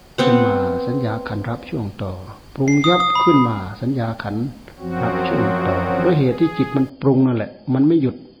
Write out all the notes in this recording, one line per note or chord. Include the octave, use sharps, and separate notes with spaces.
B3 C4 F#5
C7
D#6
D#6
B5
F#2 F3 F#3 C4 F#4
G#4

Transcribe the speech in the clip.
ขึ้นมา สัญญาขันรับช่วงต่อปรุงยับขึ้นมา สัญญาขันรับช่วงต่อ ด้วยเหตุที่จิตมันปรุงนั่นแหละ มันไม่หยุด